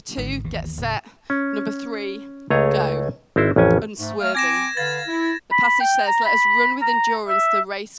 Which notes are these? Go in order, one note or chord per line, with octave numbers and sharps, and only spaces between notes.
G#1 G#2 D3
D#2 E3
D#1 A2 C#3
C#4
C#2 A3 G#4 C#5 D#5 A#5
G#1 C4 E4 C5
A1 F2 C#4 G#5
G#2 A3
A3 F5 F6
C4 G#5 D6 G#6 A#6 E7
D3 B4 F5 A6
E4
B5
G5
A#5
B5
A#5
E5